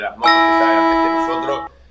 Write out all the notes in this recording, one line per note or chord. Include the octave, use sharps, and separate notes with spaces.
E4 G#5 E6 A#6